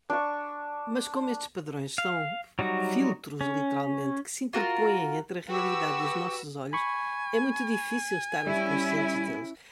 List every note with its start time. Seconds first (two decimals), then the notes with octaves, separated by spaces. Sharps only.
0.10 D4 C#6
1.98 F5
2.59 F#3 G3 D#4 F#4
3.41 C#4
4.53 F4 F#4 A#4
5.50 F#4 G4 B4 G5 C#6 E6
6.73 G#5 B5 C#6
8.46 G3 C#4 E4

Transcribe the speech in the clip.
Mas como estes padrões são filtros, literalmente, que se interpõem entre a realidade e os nossos olhos, é muito difícil estarmos conscientes deles.